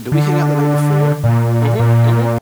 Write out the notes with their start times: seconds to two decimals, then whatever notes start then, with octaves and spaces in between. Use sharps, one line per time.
0.12 D3
1.24 A#2
1.79 A#2